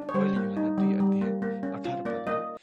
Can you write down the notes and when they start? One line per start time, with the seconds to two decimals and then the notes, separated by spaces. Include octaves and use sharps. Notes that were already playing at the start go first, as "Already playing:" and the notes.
Already playing: D4
0.09 C#5
0.14 G3 C5
0.36 A#3
0.57 D#4
0.78 G3
1.00 G3
1.21 A#3
1.42 A#3
1.63 C#4
1.85 F4
2.05 A#3 D5
2.27 A#3 D#5